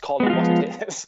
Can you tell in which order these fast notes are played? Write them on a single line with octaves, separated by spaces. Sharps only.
B3 G#3 F#4 F4 F3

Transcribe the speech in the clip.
call it what it is.